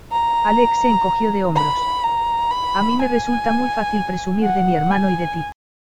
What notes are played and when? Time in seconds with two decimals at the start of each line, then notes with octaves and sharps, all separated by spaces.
0.12 A#5
1.56 B5
2.03 A#5
2.51 B5
3.00 G#5
4.43 F#5
4.91 G#5